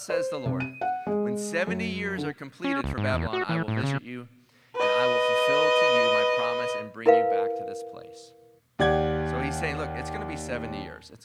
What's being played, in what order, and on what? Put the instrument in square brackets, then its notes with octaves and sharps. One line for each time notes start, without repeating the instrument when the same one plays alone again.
[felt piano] C5
C3
D#7
F#5
G#3
F#2
D3
[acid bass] C#4
C#2
G#2
E2
F#4
E3
A2
C#3
[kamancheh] B4 D#5
[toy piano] E4 A#4 B4 F5
[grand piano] D#2 G4 D5 F#5 G#6